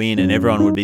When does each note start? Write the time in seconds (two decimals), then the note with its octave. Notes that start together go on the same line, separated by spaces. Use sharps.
0.17 F#2
0.60 D#4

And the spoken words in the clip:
in, and everyone would be